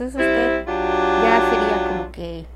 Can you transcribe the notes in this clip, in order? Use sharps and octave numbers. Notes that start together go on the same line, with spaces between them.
G3 C4 E4
F#3 D4 F4 G4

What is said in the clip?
es usted, ya sería como que